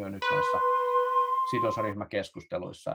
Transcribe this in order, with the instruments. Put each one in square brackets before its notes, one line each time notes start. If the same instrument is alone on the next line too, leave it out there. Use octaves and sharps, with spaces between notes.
[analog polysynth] B4 [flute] C6